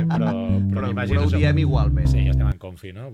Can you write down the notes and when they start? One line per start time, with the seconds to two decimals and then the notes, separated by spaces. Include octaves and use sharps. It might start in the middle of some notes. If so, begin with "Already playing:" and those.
Already playing: E3
0.17 A#3
0.49 G2
0.80 G2
1.11 F2
1.42 D3
1.74 C2
2.05 C2